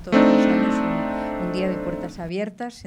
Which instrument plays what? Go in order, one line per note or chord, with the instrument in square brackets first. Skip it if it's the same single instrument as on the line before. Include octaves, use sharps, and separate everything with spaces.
[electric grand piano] A3 C4 D4 D#4